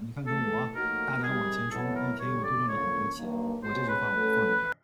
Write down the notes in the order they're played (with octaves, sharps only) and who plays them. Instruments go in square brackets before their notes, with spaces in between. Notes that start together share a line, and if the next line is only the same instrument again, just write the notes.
[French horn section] A2 E3 A3 [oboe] A4
[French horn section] A2 F3 A#3 D#4 F#4 [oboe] A#4
[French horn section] C3 D#3 G3 [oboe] G#4
[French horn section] E2 B2 F#3 B3 E4 [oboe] A4
[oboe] A#4
[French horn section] F2 D3 G3 [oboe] C#5
[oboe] D5
[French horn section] D3 F3 A#3 C#4 [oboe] C#5
[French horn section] G2 D#3 F#3 A#3
[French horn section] B2 G#3 C#4 F#4 [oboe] C5
[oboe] B4
[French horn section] A3 C#4 F#4 A4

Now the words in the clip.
你看看我大胆往前冲，一天又多赚了很多钱。”我这句话我就放在这儿。